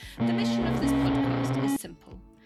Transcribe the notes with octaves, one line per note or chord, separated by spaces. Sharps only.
B2 A#3
B2
C2
C2 C#4
B2
B2
C3